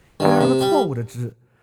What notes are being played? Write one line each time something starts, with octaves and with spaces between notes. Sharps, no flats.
G2 D#3
C3
G3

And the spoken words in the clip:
因为它是个错误的知。